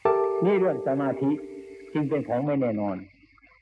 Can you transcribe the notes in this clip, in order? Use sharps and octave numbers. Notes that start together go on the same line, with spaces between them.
G4 A4 A#4 E5 A5 D6